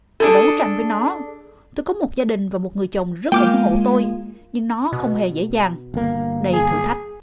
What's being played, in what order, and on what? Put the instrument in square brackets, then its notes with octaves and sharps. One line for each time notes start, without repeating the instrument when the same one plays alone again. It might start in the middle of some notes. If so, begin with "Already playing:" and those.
[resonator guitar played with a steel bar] D4 G#4 A4
[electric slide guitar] G#3 [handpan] A#3 F4 [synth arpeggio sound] G5 D6 F6
[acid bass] B2
[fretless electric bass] G1 A#3
[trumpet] G#4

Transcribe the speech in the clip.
Tôi đấu tranh với nó. Tôi có một gia đình và một người chồng rất ủng hộ tôi, nhưng nó không hề dễ dàng. Đầy thử thách.